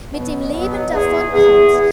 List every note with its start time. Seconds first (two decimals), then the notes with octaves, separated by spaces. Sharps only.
0.14 B2 F#3 B3
0.54 B2 F#3 B3
0.92 E2 E3 B3 G#4
1.32 E2 E3 B3 G#4
1.72 E3 B3 G#4